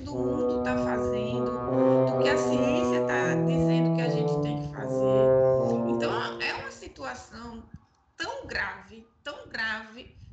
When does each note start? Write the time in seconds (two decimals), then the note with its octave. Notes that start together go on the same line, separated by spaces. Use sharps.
0.12 B2
1.29 B2
1.67 C3
2.07 B2
2.45 B2
3.23 E3
4.01 D3
4.78 C3
5.56 A#2